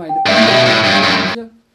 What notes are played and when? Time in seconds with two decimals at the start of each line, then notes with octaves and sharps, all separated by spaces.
0.09 G5
0.26 G2 E5
0.37 A2
0.47 B2 E5
0.66 A2
0.84 G2
1.03 F#2